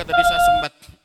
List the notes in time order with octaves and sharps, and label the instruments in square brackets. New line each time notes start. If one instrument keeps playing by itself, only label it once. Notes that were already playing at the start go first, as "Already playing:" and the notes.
[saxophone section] F5